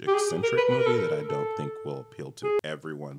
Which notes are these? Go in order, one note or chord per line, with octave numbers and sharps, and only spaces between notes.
G4
G#4
A#4
B4
B4
A#4
A4
A#4
A4
G#4